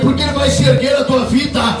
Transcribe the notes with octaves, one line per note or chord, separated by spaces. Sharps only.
E2
E2
C#3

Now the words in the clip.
porque ele vai se erguer na tua vida